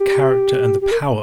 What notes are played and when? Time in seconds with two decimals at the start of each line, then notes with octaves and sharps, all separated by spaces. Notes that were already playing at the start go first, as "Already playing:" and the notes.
Already playing: G4
0.81 G4
0.91 A#4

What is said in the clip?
character and the power